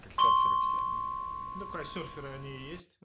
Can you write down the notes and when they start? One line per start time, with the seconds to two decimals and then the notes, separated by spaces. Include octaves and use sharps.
0.18 C6 C#6 G7